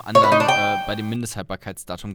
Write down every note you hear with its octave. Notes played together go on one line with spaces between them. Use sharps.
C#5
B4
D#4
D4
G5